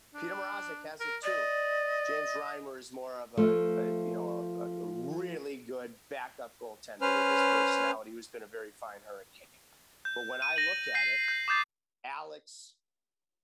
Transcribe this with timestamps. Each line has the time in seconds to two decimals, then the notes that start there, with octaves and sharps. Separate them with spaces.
0.14 D4
1.00 A#4
1.24 D5 D#5
3.37 F3 A3
7.01 C#4 B4 C5 F6
10.05 G6
10.42 D#7
10.56 A#6 F#7
10.94 G6 A#6 C7 D#7
11.28 G6
11.48 D6 D#6 G6 A6 C7